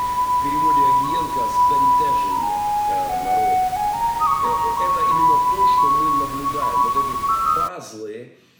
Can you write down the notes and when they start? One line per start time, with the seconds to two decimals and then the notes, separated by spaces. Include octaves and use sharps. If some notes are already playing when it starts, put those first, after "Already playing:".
Already playing: B5
0.41 B5
1.04 C#6
1.08 B5
2.31 A#5
2.43 G#5
3.09 F#5
3.72 F#5
3.76 G#5
3.94 A#5
4.10 A#5
4.20 D#6
4.27 C#6
4.44 A#5
4.77 C#6
5.00 C#6
5.11 B5
5.44 B5
5.78 C#6
6.45 C#6
6.62 B5
6.78 C#6
6.96 C#6
7.12 C#6
7.29 E6
7.46 D#6